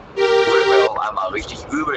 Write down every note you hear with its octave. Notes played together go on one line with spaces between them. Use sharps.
G4 A#4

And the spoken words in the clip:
wurde mir auf einmal richtig übel.